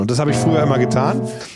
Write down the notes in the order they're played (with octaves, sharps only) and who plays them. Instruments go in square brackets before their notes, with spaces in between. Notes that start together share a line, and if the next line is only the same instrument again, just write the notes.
[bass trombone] G#2 [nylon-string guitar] B2 [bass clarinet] A#3
[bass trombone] A3